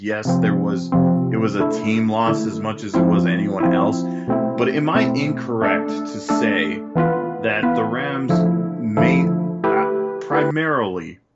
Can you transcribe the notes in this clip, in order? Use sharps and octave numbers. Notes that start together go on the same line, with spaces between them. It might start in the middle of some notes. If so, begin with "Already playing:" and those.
C3 F3 C4
C3 F3 C4
D3 A3 E4
D3 A3 E4
F3 C4 E4
F3 C4 E4
B2 A3 C4 E4
B2 A3 C4 E4
A3 D4 A4
A3 D4 A4
E3 B3 F4 B4
E3 B3 F4 B4
D3 F3 A3 E4
D3 F3 A3 E4
A3 E4 G4 B4
A3 E4 G4 B4